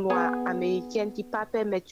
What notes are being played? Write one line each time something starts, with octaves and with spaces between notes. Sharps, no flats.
B3 G#4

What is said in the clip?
lwa Ameriken ki pa pèmèt